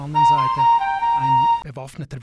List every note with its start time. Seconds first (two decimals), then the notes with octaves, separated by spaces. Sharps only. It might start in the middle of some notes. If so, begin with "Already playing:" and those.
0.15 A#5
0.37 C6
0.57 A#5
0.80 G5
1.01 A#5
1.21 A#5